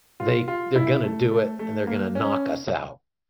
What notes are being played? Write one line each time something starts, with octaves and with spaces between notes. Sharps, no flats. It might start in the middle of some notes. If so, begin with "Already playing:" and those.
F4
F4
E4
A3
A3
A3
A#3
C#4